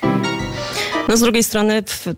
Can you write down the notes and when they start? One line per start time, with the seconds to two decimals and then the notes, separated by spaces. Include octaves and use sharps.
0.02 B2 D#3 G3 C4 E4 G4
0.23 A#5 C#6 F6 A#6
0.39 G1 B2 B6
0.57 D5
0.77 G#4 D#5
0.92 D#4 E4 A#4 D5 D#5 B5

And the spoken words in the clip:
No z drugiej strony